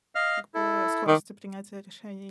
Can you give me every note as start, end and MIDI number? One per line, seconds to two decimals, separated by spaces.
0.15 0.39 75
0.15 0.39 77
0.15 0.39 89
0.54 1.04 64
0.54 1.04 69
1.07 1.15 51
1.07 1.16 86